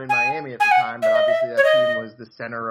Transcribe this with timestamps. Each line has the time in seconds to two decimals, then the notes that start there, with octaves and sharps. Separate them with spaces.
0.09 G#5
0.60 G#5
0.72 F#5
1.02 E5
1.15 D#5
1.28 E5
1.57 C#5
1.64 D#5